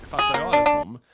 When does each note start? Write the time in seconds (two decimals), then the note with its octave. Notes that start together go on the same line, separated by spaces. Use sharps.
0.19 G#4
0.34 A#3
0.53 D4
0.66 D4